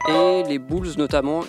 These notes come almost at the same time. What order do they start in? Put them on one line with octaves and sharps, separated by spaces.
B5 D#5 G5 C#5